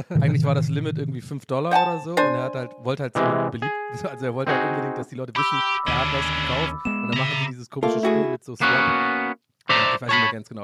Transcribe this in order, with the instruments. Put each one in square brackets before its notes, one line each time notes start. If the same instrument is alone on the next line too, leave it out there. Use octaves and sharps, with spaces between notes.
[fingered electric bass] A2 C3 D#3 E3
[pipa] C5 F#5 G#5 A5
D4 C5 G#5
[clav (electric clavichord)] C3 E3 G#3
G#4
C4 D#4 F#4 G#4
[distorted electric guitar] G4 [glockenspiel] B5 D6 E6
[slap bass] D#2 D3 [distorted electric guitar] C#4 D4
[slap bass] G#3 B3 [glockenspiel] E7
[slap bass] C#3 [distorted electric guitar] E5 A#5
[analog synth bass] A3 [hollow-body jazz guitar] A#3 F4
[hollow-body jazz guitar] E4 F#4 G#4
[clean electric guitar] A#3 B3 C#4 F#4
C5 D5 E5 A5 A#5
C#5 A5 B5